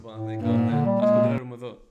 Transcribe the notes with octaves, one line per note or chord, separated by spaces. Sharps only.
A2
G2 A#2
G#2
D3
G3
A#2 G#3